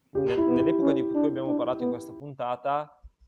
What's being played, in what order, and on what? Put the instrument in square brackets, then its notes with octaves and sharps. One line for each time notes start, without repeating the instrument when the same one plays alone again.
[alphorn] C#3 [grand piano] G4
[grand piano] E4
[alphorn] B3
[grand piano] G4
[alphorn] C#4
D4
D4
B3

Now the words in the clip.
nel, nell'epoca di cui abbiamo parlato in questa puntata,